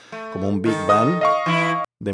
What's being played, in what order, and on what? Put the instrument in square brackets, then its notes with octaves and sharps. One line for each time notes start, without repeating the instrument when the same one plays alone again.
[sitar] A3
D#3 A4
[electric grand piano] D#5 D#6
D#5 F5 C#6
[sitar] E3 E4